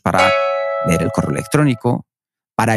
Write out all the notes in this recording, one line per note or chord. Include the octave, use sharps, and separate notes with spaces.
C#5 E5 F#5 G#5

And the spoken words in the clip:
para leer el correo electrónico. Para